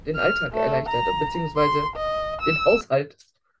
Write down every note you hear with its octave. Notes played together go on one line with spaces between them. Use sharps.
F6
A3
A#5
C6
D#5
E6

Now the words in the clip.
den Alltag erleichtert, beziehungsweise den Haushalt.